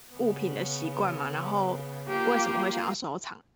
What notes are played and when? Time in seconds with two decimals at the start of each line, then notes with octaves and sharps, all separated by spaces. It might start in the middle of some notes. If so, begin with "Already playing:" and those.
0.13 C#3 B3
2.08 A#3 F4 G4